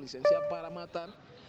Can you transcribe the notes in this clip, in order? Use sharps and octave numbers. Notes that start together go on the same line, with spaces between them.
D5